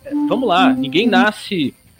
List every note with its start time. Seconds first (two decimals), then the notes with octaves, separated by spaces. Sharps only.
0.11 D4
0.57 C4
1.03 B3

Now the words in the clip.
é, vamos lá, ninguém nasce